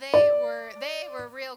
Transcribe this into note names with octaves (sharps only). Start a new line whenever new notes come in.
D5